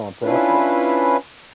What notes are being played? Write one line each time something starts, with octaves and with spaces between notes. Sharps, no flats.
C#4 D4 E4 F4 B4